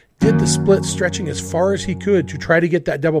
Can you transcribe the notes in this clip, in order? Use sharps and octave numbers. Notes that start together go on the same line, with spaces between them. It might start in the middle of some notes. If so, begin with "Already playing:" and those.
F#2 D#3 A#3 C#4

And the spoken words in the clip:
did the split, stretching as far as he could to try to get that double